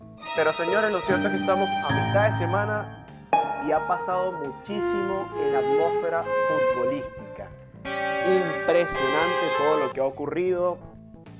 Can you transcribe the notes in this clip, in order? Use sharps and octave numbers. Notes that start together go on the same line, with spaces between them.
E5 A#5 D#6
A#4
G2 G5 G6
A1 A#5 G#6
A#4 G#5
F4
G#4
C5
C#4 G4 D5 G5
G#4 C5 C6
A4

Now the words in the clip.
Pero señores, lo cierto es que estamos a mitad de semana y ha pasado muchísimo en la atmósfera futbolística. Impresionante todo lo que ha ocurrido.